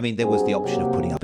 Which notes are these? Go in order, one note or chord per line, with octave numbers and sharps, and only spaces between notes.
G2 C4 D#4 F#4 G#4 G#5
C3 F#3 A#3 C4 G4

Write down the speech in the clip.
mean, there was the option of putting up